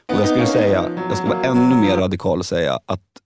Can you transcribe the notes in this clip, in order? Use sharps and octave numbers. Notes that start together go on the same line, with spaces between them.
B3 D#4
B3 D#4
A#3 C#4
B3 D#4
F3
F#3
F#3
F#3 A#3
F#3
F#3
F3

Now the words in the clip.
Och jag skulle säga, jag skulle vara ännu mer radikal och säga att